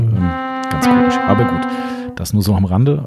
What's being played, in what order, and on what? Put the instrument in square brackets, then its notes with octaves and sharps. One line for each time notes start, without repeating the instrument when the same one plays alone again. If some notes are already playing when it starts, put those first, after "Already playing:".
[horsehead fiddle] C4
[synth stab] B3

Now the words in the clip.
Mhm. Ähm, Ganz komisch. Aber gut, das nur so am Rande.